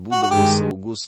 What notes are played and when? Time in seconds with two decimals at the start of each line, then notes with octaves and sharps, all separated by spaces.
0.11 F#4
0.23 F#4
0.31 G2 D#3 G#3 G4